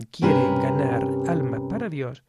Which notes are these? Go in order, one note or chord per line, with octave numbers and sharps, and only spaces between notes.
G2 C3 C#4 G4 A#4 B4